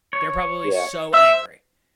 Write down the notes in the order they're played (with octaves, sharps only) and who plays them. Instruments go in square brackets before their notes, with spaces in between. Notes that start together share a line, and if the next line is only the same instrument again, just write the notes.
[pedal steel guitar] C#5
[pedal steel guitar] C5 E6 [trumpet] E5